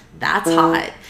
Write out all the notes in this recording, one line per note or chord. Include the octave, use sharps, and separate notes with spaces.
E3